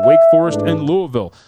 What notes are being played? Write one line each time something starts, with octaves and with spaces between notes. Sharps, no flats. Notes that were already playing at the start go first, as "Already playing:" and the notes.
Already playing: E5
G#2 E3 A3 D4